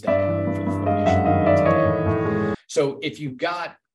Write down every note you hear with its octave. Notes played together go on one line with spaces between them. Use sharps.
G2 D5 E5
E3
G2
G2
G#3 D#5 F5
F#2 E5 F#5
D#3 D#5 F5
D#3 D5 E5
E3 C#5 D#5
A2
A2
G#3